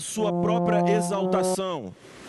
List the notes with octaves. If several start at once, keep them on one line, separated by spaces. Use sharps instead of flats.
F3
F#3